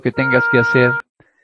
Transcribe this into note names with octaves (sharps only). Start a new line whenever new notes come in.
A#4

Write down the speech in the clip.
que tengas que hacer,